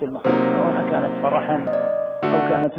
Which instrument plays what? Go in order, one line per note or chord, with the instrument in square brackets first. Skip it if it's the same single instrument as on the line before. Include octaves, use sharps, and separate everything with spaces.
[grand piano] C3 F#3 A#3 D#4 [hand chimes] C5
[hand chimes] D#5
D5
[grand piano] D3 A3 D4 F#4